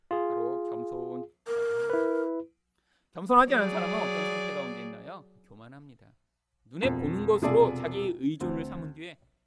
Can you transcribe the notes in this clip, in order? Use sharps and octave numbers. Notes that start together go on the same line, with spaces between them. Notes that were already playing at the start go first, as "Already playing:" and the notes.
F4 G#4
A#4
E4 B4
F#3 G#4 D5
E1 F2
E1 C3 F4 G#4 A4 D5
D2 C4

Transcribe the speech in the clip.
바로 겸손이라고 합니다. 겸손하지 않은 사람은 어떤 상태 가운데 있나요? 교만합니다. 눈에 보는 것으로 자기 의존을 삼은 뒤에